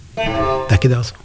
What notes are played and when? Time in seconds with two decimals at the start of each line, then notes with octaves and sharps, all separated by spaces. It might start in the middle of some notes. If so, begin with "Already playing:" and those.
0.17 A3
0.26 G#2
0.35 C3